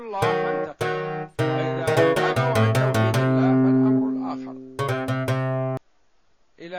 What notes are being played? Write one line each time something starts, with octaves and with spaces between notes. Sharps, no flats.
D#3 F#3
D#3 F#3
C3 D#3
D#3
C#3 E3
D#3 F#3
C3
A2
C3
A2
C3
C#3
C3
C3
C3